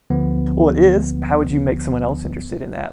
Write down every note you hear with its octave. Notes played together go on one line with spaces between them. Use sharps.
D2 D3 F3 B3